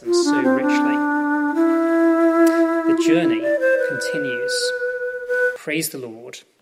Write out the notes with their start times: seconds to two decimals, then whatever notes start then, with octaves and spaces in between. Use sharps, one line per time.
0.06 F4
0.24 D4
0.43 C4
0.62 D4
1.55 E4
2.97 F4
3.04 E4
3.22 E4
3.42 D5
3.60 C5
3.78 B4
5.28 B4